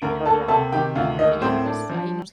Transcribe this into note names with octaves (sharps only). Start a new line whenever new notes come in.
D2 A#4 A#5
A#3 A4 A5
C3 A4 A5
D#3 G4 G5
D2 F4 F5
A#3 D#4 D#5
A2 C4 C5
D4
F3